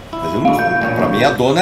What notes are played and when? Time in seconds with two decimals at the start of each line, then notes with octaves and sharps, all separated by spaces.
0.13 E4
0.45 D2 G#3 F5
0.59 A#2 G6
0.82 A1 A#2 C#5
1.00 D2